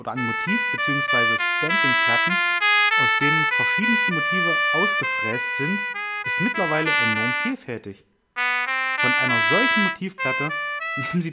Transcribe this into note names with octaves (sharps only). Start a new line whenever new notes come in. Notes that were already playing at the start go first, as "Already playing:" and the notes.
A4
B4
D5
D5
F4
E4
F4
G#4
A4
A4
B4
B4
D5
C5
B4
G#4
B4
E4
D4
D4
B3
C4
D4
E4
C5
D5
E5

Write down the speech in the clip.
oder an Motiv bzw. Stampingplatten, aus denen verschiedenste Motive ausgefräst sind, ist mittlerweile enorm vielfältig. Von einer solchen Motivplatte nehmen Sie